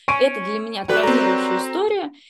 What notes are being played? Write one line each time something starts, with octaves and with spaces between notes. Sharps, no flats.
C#4 C#6 D7 D#7
F#3 G3 F#4 A4 B4
C4 A#5